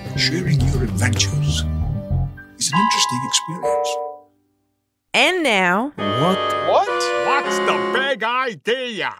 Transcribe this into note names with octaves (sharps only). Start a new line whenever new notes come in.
C3
C#3
F1
G2
D3
D#2
D1
G3
F1
G#5 B5 C6 G#6 B6 F7
A4 A#4 D5 F#5 B5
G2 A3 F#4 G#4 D5 D#5
F4 B4 D5
F3 G#3 C#4 F4 F#4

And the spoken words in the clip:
Sharing your adventures is an interesting experience. And now, What? What? What's the big idea?